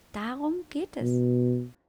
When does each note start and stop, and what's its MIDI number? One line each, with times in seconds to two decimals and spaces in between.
1.01 1.64 47